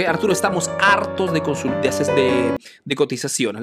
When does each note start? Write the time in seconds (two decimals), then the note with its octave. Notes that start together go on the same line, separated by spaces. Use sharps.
0.07 F#2 A#4
0.28 D5
0.47 E3 C#5
0.68 D5
0.87 F#2 C#5
1.27 E3 C#5
1.68 G2 D4
1.88 D4
2.08 D3 F#3 B4
2.28 C#4